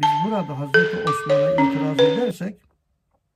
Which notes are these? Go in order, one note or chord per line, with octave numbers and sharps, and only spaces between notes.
A5
A4
D6
C#5
C#4
B4